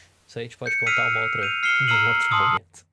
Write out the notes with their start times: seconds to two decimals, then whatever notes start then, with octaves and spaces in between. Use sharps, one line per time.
0.66 G6 C#7
0.87 E6 F6 B6 C7 D#7 F7
1.41 G6 D#7 F7
1.63 F6 C7 C#7 E7 G7
1.88 A#5 E6 F6 C7 D#7 F#7
2.31 A5 C6 D#6 E6